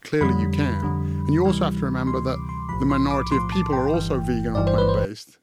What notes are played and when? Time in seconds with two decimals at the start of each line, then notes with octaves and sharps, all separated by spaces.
0.21 F2 D3 G3 B5
0.82 F2 D3 G3
1.45 D2 C3 E3 G3
2.07 D2 C3 E3 G3 C6
2.28 D6
2.49 C6
2.69 B1 A2 F3 B5
2.90 C6
3.11 D6
3.31 B1 A2 F3 C6
3.52 A5
3.73 G5
3.93 G1 G2 E3
4.55 G1 G2 E3 D5
4.67 C5
4.78 B4
4.89 C5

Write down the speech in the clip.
Clearly, you can. And you also have to remember that the minority of people are also vegan or plant based.